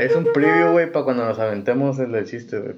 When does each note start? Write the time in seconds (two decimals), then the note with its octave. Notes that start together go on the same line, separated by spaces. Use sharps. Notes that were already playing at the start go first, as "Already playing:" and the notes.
0.08 A#4
0.24 A#4
0.40 G#4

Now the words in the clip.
Es un preview, güey, para cuando nos aventemos el chiste, güey.